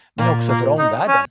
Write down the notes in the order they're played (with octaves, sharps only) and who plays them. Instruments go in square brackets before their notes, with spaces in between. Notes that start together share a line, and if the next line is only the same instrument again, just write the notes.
[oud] A#2 [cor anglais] A#3
[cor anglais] A#3
D#4
C#4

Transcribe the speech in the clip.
men också för omvärlden.